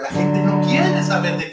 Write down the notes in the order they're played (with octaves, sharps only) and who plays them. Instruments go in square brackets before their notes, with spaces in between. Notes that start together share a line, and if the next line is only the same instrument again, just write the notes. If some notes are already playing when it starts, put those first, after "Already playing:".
[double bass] D3 F#3